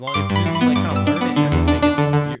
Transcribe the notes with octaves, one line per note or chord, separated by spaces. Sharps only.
C6
G2 D6
G2
B5
E3
B5
B3
G2 D6
G2
E6
D4
B3 D6
D3
E2
D4
D4
D3
D3